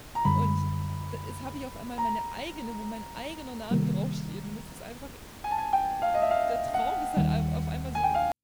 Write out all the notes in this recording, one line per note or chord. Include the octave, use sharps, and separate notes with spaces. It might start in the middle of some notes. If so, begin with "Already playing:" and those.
A#5
F#2 D3 G3 B5
A#5
C3 D#3 G3 A#3
G#5
A5
G#5
G5
F5
D#5
E5
F5
F#5
D#2 D#3 G3
G#5
G5
F5